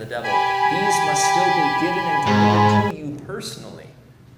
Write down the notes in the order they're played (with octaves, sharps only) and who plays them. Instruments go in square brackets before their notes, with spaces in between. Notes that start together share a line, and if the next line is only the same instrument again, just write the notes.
[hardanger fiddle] G4 [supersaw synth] G#5 B5
[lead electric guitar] G#2